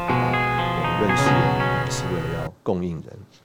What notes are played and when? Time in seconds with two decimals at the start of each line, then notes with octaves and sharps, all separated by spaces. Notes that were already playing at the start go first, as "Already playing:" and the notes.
Already playing: F3
0.08 B2 G#3
0.33 G#4
0.59 F3
0.84 D#4
1.09 B2 G#4
1.18 C#3
1.26 B2
1.35 F#3
1.60 C#4